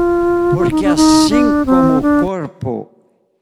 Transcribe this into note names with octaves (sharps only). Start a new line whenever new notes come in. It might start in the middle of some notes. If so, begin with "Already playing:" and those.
Already playing: F4
F4
D#4
D4
D#4
D4
C4
D4